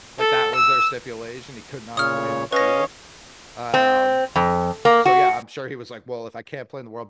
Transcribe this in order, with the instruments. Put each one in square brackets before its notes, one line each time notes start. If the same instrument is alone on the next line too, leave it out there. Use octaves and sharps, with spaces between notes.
[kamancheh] A4
E6
[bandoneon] A#2 C#3 C#5 [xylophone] D#6 F6
[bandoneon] C#4 D#5 F5 [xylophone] B4 A#6 [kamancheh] C#5
[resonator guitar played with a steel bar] C4
F2
A#3
F#4